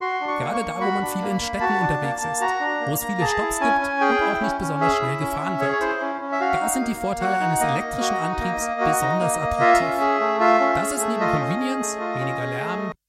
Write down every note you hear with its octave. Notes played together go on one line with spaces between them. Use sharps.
F#4 C6
D4
C#6
A#3
C#6
A#3
F#4 B5
D4
A#3
A#3
F#4 A5
D4
A#3
A#3
F#4 A#5
D4
A#3
A#3
G#4 A5
E4
C#4 G#5
C#4
G#4 G5
E4
C#4
C#4
G#4 E5
E4
C#4
C#4
G#4 C#5
C#5
E4 C5
C#4
C#4
E5
F#4 F5
D#4
A#3
A#3
F#4 F#5
D#4
A#3 D#5
A#3
F#4
D#4
A#3
A#3
F#4
D#4
A#3
A#3
F4 E5
C#4
G#4
A3
F4 E5
C#4
G#4
A3
F4 D#5
C#4
G#4
A3
F4
C#4
G#4
A3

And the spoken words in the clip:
Gerade da, wo man viel in Städten unterwegs ist, wo es viele Stops gibt und auch nicht besonders schnell gefahren wird. Da sind die Vorteile eines elektrischen Antriebs besonders attraktiv. Das ist neben Convenience, weniger Lärm,